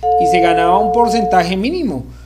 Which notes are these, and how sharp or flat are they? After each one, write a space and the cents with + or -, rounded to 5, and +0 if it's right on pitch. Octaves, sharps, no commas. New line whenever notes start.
A4 +0 F5 +45